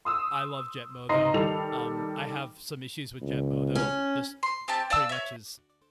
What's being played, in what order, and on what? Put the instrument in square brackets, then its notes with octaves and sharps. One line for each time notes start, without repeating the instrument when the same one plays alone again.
[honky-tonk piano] C6 D#6 E6
C#2 G#2 D#5 A#5 C6 C7
D#3 G3 A4 F7
[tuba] C#2
[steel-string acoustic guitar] C#4
[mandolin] C6
C4 G4 A5
D5 F5 A5 E6
C#5 E5